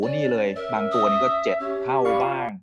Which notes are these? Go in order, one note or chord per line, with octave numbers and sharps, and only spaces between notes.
C#4 D5
A#4 E5
D#6
C#4 G4
D5 F5 B5 C#6
F4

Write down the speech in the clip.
นี่เลย บางตัวนี่ก็เจ็ด เท่าบ้าง